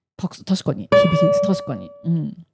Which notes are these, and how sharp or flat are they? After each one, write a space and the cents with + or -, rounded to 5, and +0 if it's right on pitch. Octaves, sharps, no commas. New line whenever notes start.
D5 -35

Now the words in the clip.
パクス確かに。響きですね。確かに、うん、